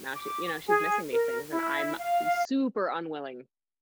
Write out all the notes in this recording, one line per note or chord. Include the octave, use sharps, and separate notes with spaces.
D6
G#4
A#4
E4
F5